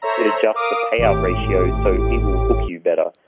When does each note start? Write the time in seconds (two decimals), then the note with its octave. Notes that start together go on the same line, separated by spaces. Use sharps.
0.02 A4 C5 C#5 E5 A#5
0.54 A#4 F5 D6 D#6
0.98 G#1 A2 G4 D6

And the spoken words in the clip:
it adjusts the payout ratio so it will hook you better